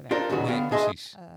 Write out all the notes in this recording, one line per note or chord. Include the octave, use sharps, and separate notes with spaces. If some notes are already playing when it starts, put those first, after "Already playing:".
D4 F4 A4 A#4 C5
D#2 C#3 F#3 F#4 B4
D3 B3 F5 G5
D4 G#4 D#5 E5 C6